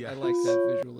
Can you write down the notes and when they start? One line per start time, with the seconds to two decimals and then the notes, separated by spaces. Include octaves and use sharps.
0.23 F4
0.48 C#5